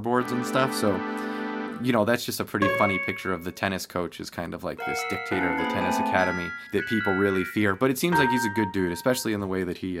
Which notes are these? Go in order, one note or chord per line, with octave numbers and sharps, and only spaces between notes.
A3 B3 D4 G4
C#5
A#4 F5 F#5
F5 E6 F6 B6
C#4 E4 B4 F5 F#5 A5
A#3 G#4 B4 C5 B5 G#6
A3 C4 G#5 A5 D7
F6 G#6 B6
F#6 G#6 B6 C#7 E7 F#7
F6
A#6 D7
A#5 G6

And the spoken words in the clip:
boards and stuff. So you know, that's just a pretty funny picture of the tennis coach as kind of like this dictator of the tennis academy that people really fear. But it seems like he's a good dude, especially in the way that he